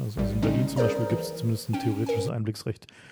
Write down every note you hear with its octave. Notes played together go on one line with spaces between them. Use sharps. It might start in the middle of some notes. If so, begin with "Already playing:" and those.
A1 G3
C#3 G3 G#3 C4 C#4 D#4
G#4 A#4 C5 D5 A#5
E3
C#4 G5
A#4 G#5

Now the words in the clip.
Also, also in Berlin zum Beispiel gibt es zumindest ein theoretisches Einblicksrecht